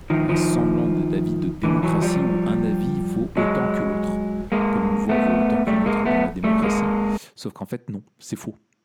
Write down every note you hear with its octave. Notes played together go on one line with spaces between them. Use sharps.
D#3 F3
D#3 F3
D3 E3
E3 F#3
F3 G3
F#3 G#3
G#3 A#3
A3 B3
G3 A3
G#3 A#3
A3 B3
G3 A3
G#3 A#3